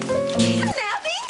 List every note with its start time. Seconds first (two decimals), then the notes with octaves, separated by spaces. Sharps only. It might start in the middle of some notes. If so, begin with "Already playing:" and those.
Already playing: C3 F3 A3 C#4
0.09 C5
0.14 C#5
0.35 A2 F3 A#3